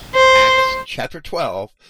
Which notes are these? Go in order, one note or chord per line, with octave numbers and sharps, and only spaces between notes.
C5